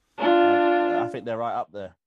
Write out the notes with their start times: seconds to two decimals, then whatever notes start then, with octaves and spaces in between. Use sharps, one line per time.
0.18 D4 F4